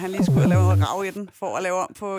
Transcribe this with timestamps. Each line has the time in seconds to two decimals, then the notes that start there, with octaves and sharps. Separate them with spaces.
0.19 F3
0.28 C3
0.36 C#3
0.45 F3
0.54 G2